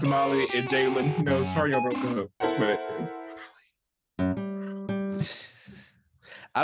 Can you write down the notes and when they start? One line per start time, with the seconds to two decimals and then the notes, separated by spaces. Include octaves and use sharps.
0.06 A#4 C#5
0.50 G4
0.67 F#4 G#4
1.28 F#2 C#4
1.74 G#5
1.92 C4 D4
2.40 E4 A4 A#4 C5 F#5
4.19 F#2
4.37 G3
4.89 G3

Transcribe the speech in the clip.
to Molly and Jalen. You know, sorry y'all broke up, but I